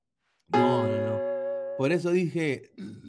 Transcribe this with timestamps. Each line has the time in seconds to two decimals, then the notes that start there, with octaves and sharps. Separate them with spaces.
0.53 B2 G#4 C#5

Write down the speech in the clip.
No, no, no. Por eso dije,